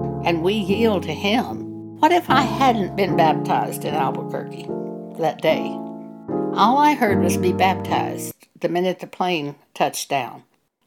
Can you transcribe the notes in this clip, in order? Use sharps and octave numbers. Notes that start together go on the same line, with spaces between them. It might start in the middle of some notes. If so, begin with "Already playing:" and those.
Already playing: D2 C#3 F3
F#2 D#3 G#3 C4
A2 E3 G#3
C#2 C#3 E3 A3
D3 F3 G#3
D3 F3 G#3
F3 A3 D4 G4 A#4
E3 A3 C#4 F4
D#3 G3 C4 F4 G#4
G2 D#3 G3 A#3
A#2 F3 A#3 D#4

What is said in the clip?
and we yield to Him, what if I hadn't been baptized in Albuquerque that day? All I heard was be baptized the minute the plane touched down.